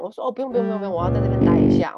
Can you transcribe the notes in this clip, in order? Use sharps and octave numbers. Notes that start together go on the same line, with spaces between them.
G3
C#2 A#2
G1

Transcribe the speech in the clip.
我说哦，不用不用不用不用，我要在这边待一下。